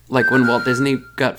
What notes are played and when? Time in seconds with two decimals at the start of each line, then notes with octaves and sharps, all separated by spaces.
0.21 G6
0.32 F#6
0.43 F6